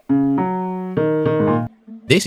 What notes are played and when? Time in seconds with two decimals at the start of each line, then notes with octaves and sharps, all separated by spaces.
0.09 C#3
0.38 F#3
0.97 D#3
1.26 D#3
1.40 G#2
1.47 A#2